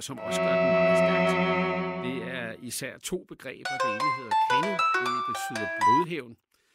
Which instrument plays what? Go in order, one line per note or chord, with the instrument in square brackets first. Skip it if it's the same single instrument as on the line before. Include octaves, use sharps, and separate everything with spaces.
[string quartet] F2 F#3 [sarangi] E5
[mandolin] F#5
C5
C6
A5
B4
E4
E6
F#4
D6
G5
E4
B5